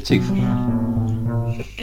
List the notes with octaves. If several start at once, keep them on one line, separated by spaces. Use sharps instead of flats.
B2 F#3
G3
B2
A2 A#3
A2
A#2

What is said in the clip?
tooth. I